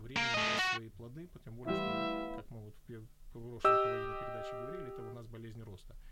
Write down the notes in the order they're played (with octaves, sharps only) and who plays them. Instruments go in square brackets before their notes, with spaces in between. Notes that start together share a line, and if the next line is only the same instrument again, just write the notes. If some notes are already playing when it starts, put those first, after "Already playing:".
[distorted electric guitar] A#3
A3 D#5
F#4
[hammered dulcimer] A2 B3 F4 [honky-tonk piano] E3 G3 [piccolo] E5
[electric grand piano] G4 D#5 E6